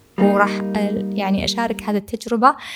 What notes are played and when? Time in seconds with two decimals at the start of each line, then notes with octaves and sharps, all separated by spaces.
0.18 G3 A#3 D#4